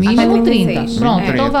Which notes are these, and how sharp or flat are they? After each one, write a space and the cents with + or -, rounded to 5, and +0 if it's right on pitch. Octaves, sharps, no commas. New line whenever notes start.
A#3 -15